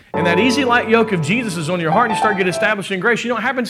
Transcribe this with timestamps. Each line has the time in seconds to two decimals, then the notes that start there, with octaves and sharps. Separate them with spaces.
0.14 G2 F#3 A3 A5
0.22 B5
0.29 A5
1.92 G5
2.10 A5
2.22 G5
2.51 E5